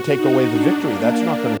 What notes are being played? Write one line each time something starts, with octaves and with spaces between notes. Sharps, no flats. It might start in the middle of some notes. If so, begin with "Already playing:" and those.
Already playing: F#4
D#4
D4
A#3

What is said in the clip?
take away the victory. That's not going to